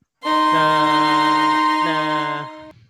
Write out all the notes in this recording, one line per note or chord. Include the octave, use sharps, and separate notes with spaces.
D#4 C6